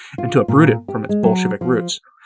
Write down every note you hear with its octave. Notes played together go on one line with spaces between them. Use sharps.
F4
A#2
G4
G#3
F#3
F3